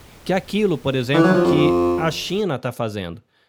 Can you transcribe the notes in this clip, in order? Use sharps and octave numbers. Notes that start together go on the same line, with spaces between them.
E3
F#3
F3
F2
F2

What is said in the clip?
que é aquilo, por exemplo, que a China está fazendo.